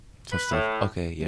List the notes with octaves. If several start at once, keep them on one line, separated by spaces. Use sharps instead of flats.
B4
A2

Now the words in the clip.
Some stuff. Okay, yeah.